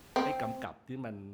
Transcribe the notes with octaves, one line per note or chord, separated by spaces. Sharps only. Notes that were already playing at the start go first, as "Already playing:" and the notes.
C4